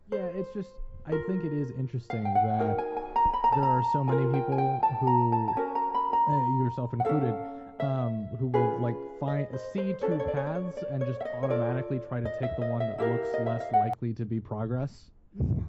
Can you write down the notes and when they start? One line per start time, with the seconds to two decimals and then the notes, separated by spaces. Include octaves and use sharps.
0.12 C5
1.12 F4 A#4
2.10 F5
2.25 G5
2.35 F#5
2.60 D#4 F#4 A#4 G5
2.78 G#5
2.97 G#5
3.16 A#5
3.33 B5
3.44 A#5
3.52 A5
3.63 A#5
4.08 F4 A#4 G#5
4.34 G5
4.52 G#5
4.58 G5
4.83 A5
5.07 A#5
5.32 A5
5.48 A5
5.57 C#4 F#4 A#4 G#5
5.75 A#5
5.94 B5
6.13 A#5
7.00 F#5
7.05 F4 A4 F5
7.09 C#4
7.80 E5
8.54 C#4 F4 G#4 B4
9.28 D#5
9.53 C5
9.78 C5
10.01 C#4 F#4 A4 C#5
10.11 D5
10.20 C#5
10.28 D5
10.37 C#5
10.46 D5
10.55 C#5
10.77 D5
11.01 C#5
11.21 E5
11.25 D#5
11.43 C#5
11.50 F4 A4 D5
12.25 D#5
12.43 E5
12.61 D#5
12.80 E5
12.98 E4 G4 A#4 F5
13.34 D#5
13.46 E5
13.60 F5
13.73 F#5